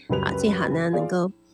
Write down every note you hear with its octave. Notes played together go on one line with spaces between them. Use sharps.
C#2 F#2 G3 B4 F7
F4 G#4 D5 F5